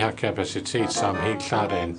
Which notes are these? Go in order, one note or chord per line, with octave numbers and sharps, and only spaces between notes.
F3 B3 E4
D#3 A3 A#3 C4 F4
D3 F#3 G#3 D#4 D5 D#6
C#4
G2 E3 G3
F4 C6